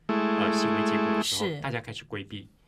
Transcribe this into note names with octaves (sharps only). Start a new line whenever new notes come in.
G#3 A3 E4